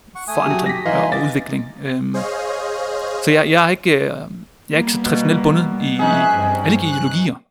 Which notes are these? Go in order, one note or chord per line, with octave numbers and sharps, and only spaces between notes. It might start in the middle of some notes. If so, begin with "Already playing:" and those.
F#5 C#6
A3 G#5 D#6
F#3 G4
G4 A#6 B6
E3 D#4 D#5 F5 G#5 C6
D#5 D6 A6
G#4 C5 C#5 D#5 F5
G3 A#3 B3
B2
F3 C#4 D#4 G#4 E5 F#6
G2 C3 G3
F#6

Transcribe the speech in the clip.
forandring og, og udvikling. Øh, så jeg, jeg, er ikke, øh, jeg er ikke så traditionelt bundet i, jeg ikke i ideologier.